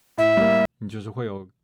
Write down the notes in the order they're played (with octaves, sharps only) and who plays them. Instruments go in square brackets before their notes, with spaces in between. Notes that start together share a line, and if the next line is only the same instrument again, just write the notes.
[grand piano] A2 [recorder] E5
[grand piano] G3 A#3